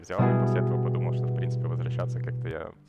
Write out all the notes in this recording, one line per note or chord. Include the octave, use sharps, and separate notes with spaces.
B2 G3 B3 E4 F#4 G#4